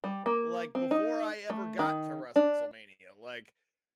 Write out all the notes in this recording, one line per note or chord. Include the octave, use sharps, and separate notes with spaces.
G3
A#3
C4
D#4
A3
D#3
D4